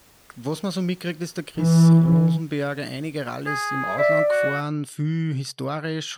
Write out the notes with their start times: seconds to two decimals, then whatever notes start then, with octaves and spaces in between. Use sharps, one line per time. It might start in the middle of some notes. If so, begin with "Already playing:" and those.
1.57 E3
3.46 G#4
3.98 D5 E5
4.30 F#4